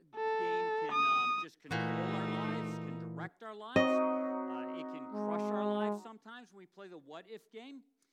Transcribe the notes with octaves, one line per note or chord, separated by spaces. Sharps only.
A4
D#6
A#2 E3 A3 D#4 F#4
F#3 C4 D#4 F#4 D#5
G#3